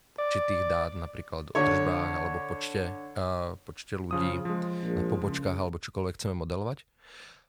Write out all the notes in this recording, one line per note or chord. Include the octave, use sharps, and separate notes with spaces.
D5
D3 C#5
C#3 F3 D#6
F3 G#3
A#1
C#3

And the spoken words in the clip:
určitých dát, napríklad o tržbách alebo počte, uh, počte ľudí na pobočkách alebo čokoľvek chceme modelovať.